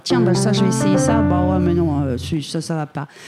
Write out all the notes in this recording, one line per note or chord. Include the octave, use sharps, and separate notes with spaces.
C3 F3
C3 G3
A3 C4
D3 D4
C4
F2 D4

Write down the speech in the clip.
Tiens, bah ça, je vais essayer ça. Bah ouais, mais non, euh, ça, ça va pas.